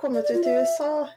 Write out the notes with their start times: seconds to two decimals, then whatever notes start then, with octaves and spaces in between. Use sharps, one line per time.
0.14 D5
0.24 D5
0.34 F4
0.44 E5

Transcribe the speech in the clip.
kommet ut i USA